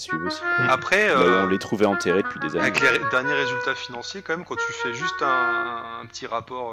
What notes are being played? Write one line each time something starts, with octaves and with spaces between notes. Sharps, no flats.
F#4
D#4
F4
F#4
F4
C#4
B3
C#4
D#4
A#4
C#5
B4
A#4
A#4
F#4
F4